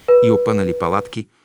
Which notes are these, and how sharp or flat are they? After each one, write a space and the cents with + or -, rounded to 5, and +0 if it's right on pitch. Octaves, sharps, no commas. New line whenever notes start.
B4 -20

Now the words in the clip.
и опънали палатки,